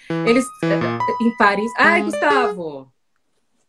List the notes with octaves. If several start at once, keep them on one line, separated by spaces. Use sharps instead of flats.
E3
D#6
E3
A#2
B5
G#3
D5
G#4